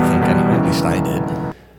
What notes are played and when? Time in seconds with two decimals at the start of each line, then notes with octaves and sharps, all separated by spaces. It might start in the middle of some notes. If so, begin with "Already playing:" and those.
Already playing: E2 B2 G3 B3
0.21 E2 B2 G3 B3
0.51 F1 D#2 C#3 E3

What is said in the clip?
think, anyway. At least I did